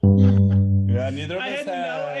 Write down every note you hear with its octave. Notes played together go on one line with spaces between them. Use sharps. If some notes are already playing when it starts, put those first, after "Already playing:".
G2